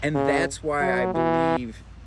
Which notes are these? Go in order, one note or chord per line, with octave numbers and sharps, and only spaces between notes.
C#3
F#3
E3